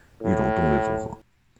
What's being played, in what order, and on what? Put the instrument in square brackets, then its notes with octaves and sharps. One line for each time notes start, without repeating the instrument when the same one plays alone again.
[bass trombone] A2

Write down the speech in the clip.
一种动力组合，